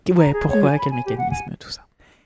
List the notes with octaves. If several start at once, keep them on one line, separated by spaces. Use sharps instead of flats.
A#5
G#4
C#5
G#5
B5
G#5
G4
F#5
G#5